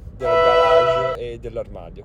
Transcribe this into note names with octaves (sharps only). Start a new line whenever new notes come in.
B4 E5